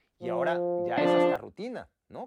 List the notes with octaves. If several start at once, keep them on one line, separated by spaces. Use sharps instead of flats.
F3
F3 D4